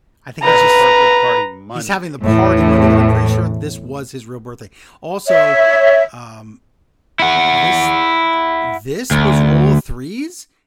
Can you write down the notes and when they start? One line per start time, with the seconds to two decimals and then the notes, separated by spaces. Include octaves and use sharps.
0.43 B4 A#5
2.25 E2 A2 E3
5.27 C#5 E5
7.19 E4 F#5
9.11 D2